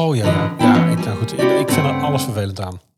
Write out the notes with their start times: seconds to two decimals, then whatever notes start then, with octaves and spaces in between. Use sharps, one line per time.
0.23 F#2 A2 D3 E3 C#4 D#5
0.59 B3 D4 E4 G5
0.75 E3 A3 C#4 D#5
0.97 D#2 G3 G#5
1.39 G#3 C#4 E4 F#4 G4 D5
1.68 G2 C#3 G#3 A3 C4 F#5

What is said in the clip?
oh ja, ja. Ja, ik, nou goed, ik vind er alles vervelend aan.